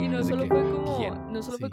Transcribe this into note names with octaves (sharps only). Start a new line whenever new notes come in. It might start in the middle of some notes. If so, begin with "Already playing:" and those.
Already playing: F2
F2
D2 G4